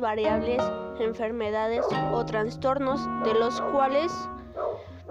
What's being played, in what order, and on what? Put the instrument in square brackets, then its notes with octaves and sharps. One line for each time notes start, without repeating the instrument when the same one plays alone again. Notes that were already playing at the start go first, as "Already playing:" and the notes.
[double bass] D2 [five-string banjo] D#4
[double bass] F#3 [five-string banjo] A#4 D#5
[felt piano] D#3 [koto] F#3 C4 A#5
[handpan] A#3 E4 [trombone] F#4